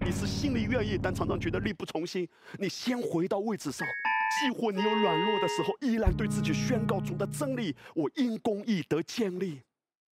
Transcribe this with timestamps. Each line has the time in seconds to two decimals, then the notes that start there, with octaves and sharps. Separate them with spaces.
0.01 D1 F#2 F#3 G3
3.80 G#6 A#6 C#7
4.05 A5 B5 A6 D7
4.20 A5
4.36 A#6 B6 F7 F#7
4.76 G#4 A#5
6.07 A#1 D3 G#3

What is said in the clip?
你是心里愿意，但常常觉得力不从心。你先回到位置上，既或你有软弱的时候，依然对自己宣告主的真理：我因公义得建立。